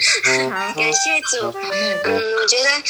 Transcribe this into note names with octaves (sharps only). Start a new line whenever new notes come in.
C3
A#5
D#3
G5
G6
A#2
G4
D5
G2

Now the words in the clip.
好， 感谢主。嗯，我觉得